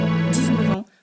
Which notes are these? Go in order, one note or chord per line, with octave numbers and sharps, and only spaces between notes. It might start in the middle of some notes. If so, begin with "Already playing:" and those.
Already playing: G#2 E3 A3 B4 C#5